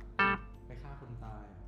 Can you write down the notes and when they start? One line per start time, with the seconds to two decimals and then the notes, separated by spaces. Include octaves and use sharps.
0.19 G3 A4